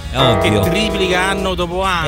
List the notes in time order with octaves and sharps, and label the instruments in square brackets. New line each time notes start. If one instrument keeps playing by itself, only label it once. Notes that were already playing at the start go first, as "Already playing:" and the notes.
[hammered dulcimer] D#3 E3 E4 G#4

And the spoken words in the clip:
È ovvio. Che triplica anno dopo anno.